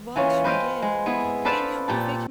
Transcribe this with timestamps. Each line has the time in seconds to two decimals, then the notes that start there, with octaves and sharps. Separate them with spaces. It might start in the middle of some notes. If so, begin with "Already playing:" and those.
0.16 E3 A#3 C#4 F4
0.44 B4 C5 D#5 F5 G5
0.82 G#3
1.06 B3 E4 G#4
1.45 A4 B4 C5 D5 F5 A5
1.88 A#2 G4 A4